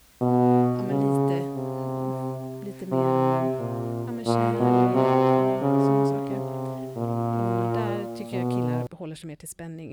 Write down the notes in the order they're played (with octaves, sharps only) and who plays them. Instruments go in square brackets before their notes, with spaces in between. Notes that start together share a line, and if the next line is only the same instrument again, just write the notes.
[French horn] B2
C#3
C3
C3
A#2
A#2
B2
C3
C#3
C3
A#2
B2